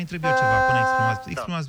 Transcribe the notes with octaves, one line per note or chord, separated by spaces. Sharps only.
C4 C5